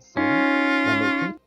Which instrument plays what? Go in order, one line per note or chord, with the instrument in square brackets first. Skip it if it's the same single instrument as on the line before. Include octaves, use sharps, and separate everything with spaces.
[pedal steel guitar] C#4 [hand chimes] D#4 [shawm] F4